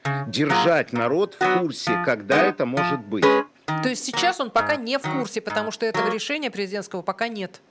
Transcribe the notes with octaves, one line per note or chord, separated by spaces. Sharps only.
C#3
F#3 A#3 F4 G#4
A#2
F#3 B3 F#4
F3
G#3 B3 D#4
F3
G#3 C#4 G#4 B4
D#3
F#3 A#3
G#2
D#3 F#3
G#2
F#3 A#3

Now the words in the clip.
держать народ в курсе, когда это может быть. То есть сейчас он пока не в курсе, потому что этого решения президентского пока нет,